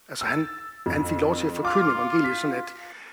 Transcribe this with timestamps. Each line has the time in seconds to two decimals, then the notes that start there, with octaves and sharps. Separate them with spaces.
0.21 E6 A6
0.86 F2
1.65 F4 D6 F6
2.24 B6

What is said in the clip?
Altså han, han fik lov til at forkynde evangeliet, sådan at